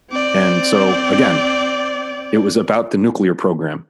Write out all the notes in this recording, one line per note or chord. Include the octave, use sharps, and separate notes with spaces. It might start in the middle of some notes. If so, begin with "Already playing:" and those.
C4 D5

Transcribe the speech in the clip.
And so again, it was about the nuclear program.